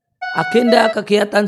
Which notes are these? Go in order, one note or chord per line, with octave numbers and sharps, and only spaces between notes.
F#5
E5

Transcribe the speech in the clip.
agenda kegiatan